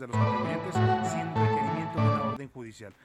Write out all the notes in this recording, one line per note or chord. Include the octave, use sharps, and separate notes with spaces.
A2 B4
D5
B4
E3
A2 F#4
E3
A2 A4
E3
A2 D5